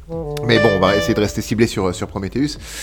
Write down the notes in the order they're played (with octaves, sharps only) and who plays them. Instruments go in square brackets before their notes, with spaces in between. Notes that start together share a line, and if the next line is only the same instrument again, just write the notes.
[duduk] E3
D3
[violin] D5
[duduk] E3 [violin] D5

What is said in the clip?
Mais bon, on va essayer de rester ciblé sur, Prometheus.